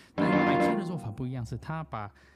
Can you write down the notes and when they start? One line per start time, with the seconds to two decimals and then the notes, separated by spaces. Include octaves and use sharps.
0.18 F#2 D#3 F#3 A#3 F4
0.33 F#2
0.47 F#2
0.60 F#2